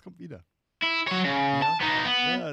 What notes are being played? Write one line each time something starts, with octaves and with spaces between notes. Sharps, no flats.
E4
F#3 C#5
C#3
A5
B3 D#4
B3